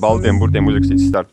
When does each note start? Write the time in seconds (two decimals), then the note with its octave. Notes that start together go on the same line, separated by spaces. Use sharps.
0.09 F#1 F#3
0.25 F#2 A#3
0.42 D3 C4
0.58 F#1 C#4
0.74 F#1 C#4
0.90 C#4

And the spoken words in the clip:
baltiem burtiem uzrakstīts start